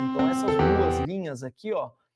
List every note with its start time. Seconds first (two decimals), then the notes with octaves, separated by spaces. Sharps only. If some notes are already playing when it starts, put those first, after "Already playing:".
Already playing: C4 C5
0.19 C4
0.48 A4
0.59 E2 G4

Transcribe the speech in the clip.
Então, essas duas linhas aqui, ó,